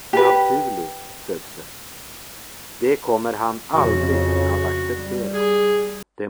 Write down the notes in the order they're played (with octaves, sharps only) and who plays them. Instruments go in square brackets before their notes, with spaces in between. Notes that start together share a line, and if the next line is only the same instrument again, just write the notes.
[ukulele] G4 B4
[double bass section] F2 C#3 [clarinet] F#4
[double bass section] G3
[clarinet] G#4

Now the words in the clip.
naturlig födsel. Det kommer han aldrig att acceptera. Det